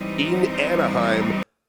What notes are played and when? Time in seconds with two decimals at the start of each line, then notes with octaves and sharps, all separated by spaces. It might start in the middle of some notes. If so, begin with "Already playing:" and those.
Already playing: E3 G3 C4 D#4
0.51 C5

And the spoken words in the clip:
in Anaheim.